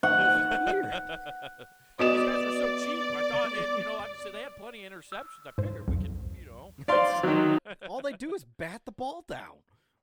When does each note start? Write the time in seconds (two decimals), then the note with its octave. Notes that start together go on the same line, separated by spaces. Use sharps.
0.03 F#5
1.99 B3 F#4 D5 D#5 D#6 E7
5.12 E6
5.58 G#2 C5
5.88 B1 F2
6.88 D#4 C5 D5 F5 C6
7.23 D#3 F#3 E6 F#6